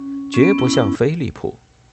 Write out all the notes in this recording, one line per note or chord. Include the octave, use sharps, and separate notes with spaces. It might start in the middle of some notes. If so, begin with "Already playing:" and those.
Already playing: C#4
C#4
B3
E4
E4